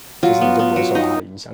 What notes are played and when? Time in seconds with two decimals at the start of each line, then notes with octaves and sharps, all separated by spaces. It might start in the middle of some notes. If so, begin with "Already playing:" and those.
0.23 F#3 F4
0.41 B3
0.59 B3
0.76 F#3
0.95 D#4